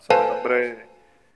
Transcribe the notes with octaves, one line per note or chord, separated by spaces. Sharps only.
A4 B4 C5 F5 G#5 A5